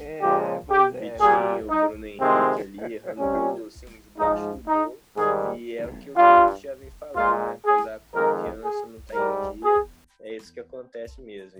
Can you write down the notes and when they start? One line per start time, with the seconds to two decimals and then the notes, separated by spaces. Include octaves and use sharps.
0.21 A#2 F3 G#3 G4
0.71 G4
1.20 A#2 G3 G#4
1.70 D#4
2.20 F2 C3 D#3 G#3 C4
3.19 C3 G3 C#4
4.18 G#2 F3 G#3 D#4
4.68 D#4
5.17 G#2 D#3 G3 G#4
6.16 G2 G3 F4
7.16 A#2 G#3 F4
7.65 G#4
8.15 F2 D#3 G#3 A#4
8.64 G#4
9.14 G#2 G3 A#4
9.63 G#4